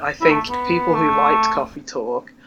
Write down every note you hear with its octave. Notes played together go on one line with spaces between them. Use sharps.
E4
A3
B3
A3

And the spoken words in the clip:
I think people who liked Coffee Talk